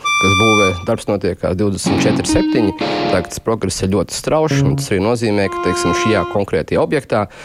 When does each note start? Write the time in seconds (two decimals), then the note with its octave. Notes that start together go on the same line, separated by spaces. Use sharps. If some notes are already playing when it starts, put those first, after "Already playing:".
0.05 D6
1.86 F#3 C#4 E4
2.29 D#4
2.81 D#4 F4 G#4 A4 D5 F5
4.51 C#3
5.48 F4